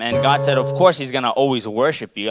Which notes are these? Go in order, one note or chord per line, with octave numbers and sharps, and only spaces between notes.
C#3 G#4 A4 C#5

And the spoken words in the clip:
And God said, Of course, he's going to always worship you.